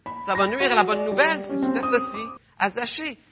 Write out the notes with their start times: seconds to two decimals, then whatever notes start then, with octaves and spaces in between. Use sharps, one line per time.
0.06 B5
0.35 A#6
0.60 F#4
0.91 D5
1.11 G3
1.49 C#4
1.62 C4
1.83 D#6
2.14 D6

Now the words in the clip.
Ça va nuire à la bonne nouvelle si tu t'associes à Zachée.